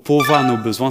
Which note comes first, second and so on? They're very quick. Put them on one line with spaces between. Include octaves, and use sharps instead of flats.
D6 A6 F#5 E6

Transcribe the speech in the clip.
pourvoir nos besoins.